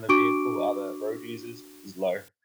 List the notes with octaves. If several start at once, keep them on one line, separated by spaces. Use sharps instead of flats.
D4 F#4 C#6 D6 D7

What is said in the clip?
the vehicle, other road users, is low.